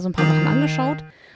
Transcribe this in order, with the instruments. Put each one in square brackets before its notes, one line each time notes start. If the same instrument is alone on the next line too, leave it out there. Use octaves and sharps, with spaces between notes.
[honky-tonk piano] D#3